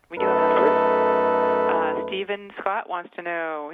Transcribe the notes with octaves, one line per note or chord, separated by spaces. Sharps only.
F#2 A3 D#4 A4 B4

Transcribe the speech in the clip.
We do have another Great. question. Uh, Stephen Scott wants to know.